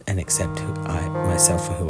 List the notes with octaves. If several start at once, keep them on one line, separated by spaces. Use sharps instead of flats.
G2 D#3
F3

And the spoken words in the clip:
and accept who I, myself for who